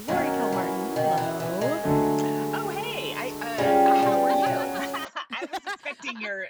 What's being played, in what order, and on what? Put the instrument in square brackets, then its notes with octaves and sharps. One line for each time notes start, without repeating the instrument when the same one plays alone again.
[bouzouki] D#3 [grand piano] F#3 A#3 C#4 F#4
[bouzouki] E3
D#3
E3
E3
G#3
[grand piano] D3 F#3 A3
[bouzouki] G3 [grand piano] G#3 C#4 F4
[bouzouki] G3
F#3